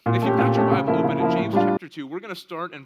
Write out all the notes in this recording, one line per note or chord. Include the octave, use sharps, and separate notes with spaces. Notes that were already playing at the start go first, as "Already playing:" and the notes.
A#2
A3 C#4 G4
A#2
A3 C#4 G4
C#3
F3 A#3 E4
C#3
F3 A#3 E4
A2
G3 D4 F4